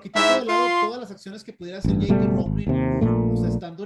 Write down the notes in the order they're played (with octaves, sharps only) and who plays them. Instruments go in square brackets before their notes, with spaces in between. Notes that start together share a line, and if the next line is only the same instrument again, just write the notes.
[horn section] G#2 E4 E5
F4 C6
[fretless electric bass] A1 G2
F#1 B2 G3 A3
G#1
D#2 C3
A#1 A#2 A3